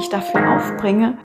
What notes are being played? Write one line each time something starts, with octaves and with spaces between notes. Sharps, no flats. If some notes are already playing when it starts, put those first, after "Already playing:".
Already playing: F4
A#1 G#2 D#3 A#3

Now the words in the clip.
ich dafür aufbringe,